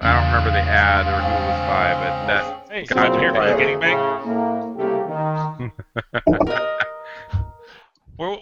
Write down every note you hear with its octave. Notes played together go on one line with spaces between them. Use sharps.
E2 C#3 G#3 D4 F5
C4 C#4
A#2 C#3 F#3 C4
G#1 F2 A3 A#3 G#4 C5
A2 C#3
A2 A#3
C2 C#3 A3 A#3 G4
D#3
A#4 D#5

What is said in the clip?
I don't remember the ad or who it was by, but Oh, that Hey, God, I'm here for the gangbang. Where,